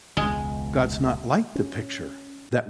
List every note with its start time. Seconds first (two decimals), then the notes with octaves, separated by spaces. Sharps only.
0.17 E1 C#2 G#3
1.55 C#4